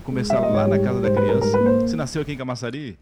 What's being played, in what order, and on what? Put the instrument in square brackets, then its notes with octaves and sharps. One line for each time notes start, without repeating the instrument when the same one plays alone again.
[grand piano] G#3
[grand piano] G3 [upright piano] E5
[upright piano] D#5
[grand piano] G#2
[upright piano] C#5
[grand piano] G3
G3
[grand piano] G#2 [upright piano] C5
[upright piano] B4
[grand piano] G3
[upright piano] A#4
[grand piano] G#2 [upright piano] A#4
[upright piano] B4
[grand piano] A#3
[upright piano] C5